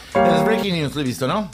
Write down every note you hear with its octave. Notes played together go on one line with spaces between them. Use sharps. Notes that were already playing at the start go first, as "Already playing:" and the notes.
G3 A#3 C#5 F5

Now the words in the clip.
En los breaking news lo he visto, ¿no?